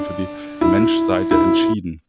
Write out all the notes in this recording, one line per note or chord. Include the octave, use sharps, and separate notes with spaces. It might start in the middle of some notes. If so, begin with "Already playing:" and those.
Already playing: D4
E4
E4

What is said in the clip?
für die Menschseite entschieden.